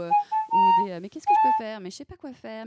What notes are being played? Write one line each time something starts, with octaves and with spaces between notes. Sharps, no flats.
G#5
A5
A#5
G#5
A5